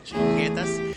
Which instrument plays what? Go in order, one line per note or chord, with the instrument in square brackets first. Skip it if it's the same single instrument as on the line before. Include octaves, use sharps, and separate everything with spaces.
[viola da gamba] E2 A3 G#4
G4